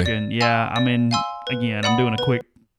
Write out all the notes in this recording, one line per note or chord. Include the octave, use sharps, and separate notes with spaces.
D5
F5 G#5 C6 E6
D5
F5 G#5 C6 E6
B4
D5 F#5 B5 D#6
B4